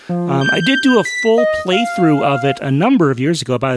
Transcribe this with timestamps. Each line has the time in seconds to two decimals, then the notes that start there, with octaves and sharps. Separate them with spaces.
0.09 F3
0.41 G6
1.05 B6
1.38 D#5
1.72 F5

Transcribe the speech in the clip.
um, I did do a full playthrough of it a number of years ago, about